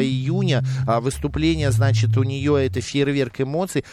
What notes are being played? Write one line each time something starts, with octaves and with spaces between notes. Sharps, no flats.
C3
C#2
A2
F#2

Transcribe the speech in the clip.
июня, а, выступление, значит, у нее это фейерверк эмоций.